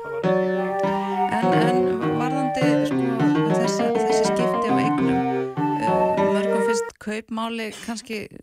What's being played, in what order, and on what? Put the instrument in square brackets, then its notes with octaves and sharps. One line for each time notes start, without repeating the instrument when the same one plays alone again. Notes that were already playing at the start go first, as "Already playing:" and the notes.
Already playing: [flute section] A#4
[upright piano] F#3 [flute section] D5
[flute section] G4
[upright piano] G3 [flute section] A#5
[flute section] F#5
[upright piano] F#3 [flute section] C5
[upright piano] D#3
F#3
[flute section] F#4
[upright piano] D#3 [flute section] G5
[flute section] D5
[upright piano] D3 [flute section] C5
[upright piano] C3 [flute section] F#4
[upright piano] D3 [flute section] A5
[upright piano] D#3
[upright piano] F#3 [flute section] D#5
[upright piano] G3
[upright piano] A#3 [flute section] F#5
[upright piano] A3
[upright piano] A3 [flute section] D#5
[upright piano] G3
[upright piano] F#3 [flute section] C6
[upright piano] A#3
[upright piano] C3 [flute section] F#5
[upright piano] D3
[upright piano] C3 [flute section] A#4
[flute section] G4
[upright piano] D3 [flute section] A5
[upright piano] F#3 [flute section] D#5
[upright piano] G3 [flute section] D5
[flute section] A#4